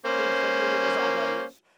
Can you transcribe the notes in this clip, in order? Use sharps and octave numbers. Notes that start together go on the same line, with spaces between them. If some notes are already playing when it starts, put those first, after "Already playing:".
A#3 C#4 C5